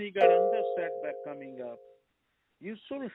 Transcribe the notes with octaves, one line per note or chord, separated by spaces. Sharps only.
G#4 A#4 C5 F5